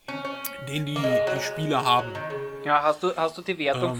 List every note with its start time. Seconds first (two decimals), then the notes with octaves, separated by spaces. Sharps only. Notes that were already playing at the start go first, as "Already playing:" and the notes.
0.08 C#4
0.25 C#4
0.96 A#3
1.04 G#3
1.27 F#3
1.36 G#3
1.99 F#3
2.15 D#3
2.30 C#3